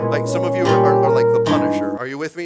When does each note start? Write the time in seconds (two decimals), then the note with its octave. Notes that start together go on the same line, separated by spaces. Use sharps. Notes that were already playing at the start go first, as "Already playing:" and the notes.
Already playing: A#2 G#3 B3 E4
0.25 C#4
0.64 A#2 G3 C#4 G4
1.06 A#4
1.46 G2 E3 G#3 D#4